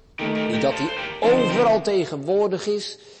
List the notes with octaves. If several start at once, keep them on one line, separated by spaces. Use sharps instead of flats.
D#3 A3 D#4 G4 A#4
G4 A#4
G4 A#4
A4 C5
C5
G4 A#4
D3 F3 C4 D#4 A4 C5
C5
G4 A#4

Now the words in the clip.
niet dat Hij overal tegenwoordig is,